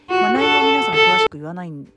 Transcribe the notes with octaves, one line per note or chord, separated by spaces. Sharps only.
F#4
A4
A4